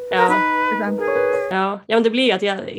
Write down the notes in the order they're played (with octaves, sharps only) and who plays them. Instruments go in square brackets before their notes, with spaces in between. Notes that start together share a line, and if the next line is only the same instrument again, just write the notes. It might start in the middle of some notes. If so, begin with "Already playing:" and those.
Already playing: [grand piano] B4
B4
[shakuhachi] A#4
[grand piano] D#4 [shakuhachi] B4
[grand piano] B4
[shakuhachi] G#4 [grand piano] A#4
[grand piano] C#5
B4
C#5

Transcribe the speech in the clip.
ja. Det sant. Ja, ja men det blir ju att jag